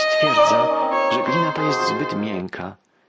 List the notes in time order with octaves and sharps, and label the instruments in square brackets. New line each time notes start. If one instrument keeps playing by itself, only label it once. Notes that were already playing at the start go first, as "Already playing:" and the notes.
Already playing: [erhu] D#5
[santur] D#4
C#4
A#3
D#4
C#4
C4
[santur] F4 [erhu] C#5
[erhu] C5
[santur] G#4 [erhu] C5
[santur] F#4
F4